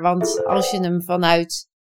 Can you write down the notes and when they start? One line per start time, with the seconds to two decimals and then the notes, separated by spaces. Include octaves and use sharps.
0.21 E4 F4 G#4 A4 E5
0.34 A4 C5
0.49 B4 C5 D5 F#5 G5 D#6
0.67 F#5